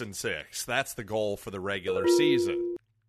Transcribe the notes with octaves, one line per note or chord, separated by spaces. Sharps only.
A#4
B4
F4